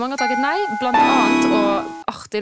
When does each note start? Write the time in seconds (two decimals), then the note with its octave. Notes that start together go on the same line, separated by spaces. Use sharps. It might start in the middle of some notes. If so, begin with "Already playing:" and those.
0.18 G#5 F#6 C7
0.94 D1 E4 A5 C#6 D#6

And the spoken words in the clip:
mange har takket nei, blant annet, og artig